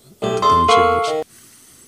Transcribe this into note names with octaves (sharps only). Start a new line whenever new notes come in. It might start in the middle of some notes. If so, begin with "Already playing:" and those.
B1 A2 G4
E2 A4 C6 D#6
A#3 A4 F5 C#6
D#3